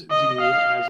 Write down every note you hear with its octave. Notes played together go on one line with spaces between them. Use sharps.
D#5
F5